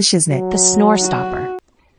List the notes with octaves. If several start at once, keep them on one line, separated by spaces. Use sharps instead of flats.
F#3
F#4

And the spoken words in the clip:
shiznit. The snore stopper.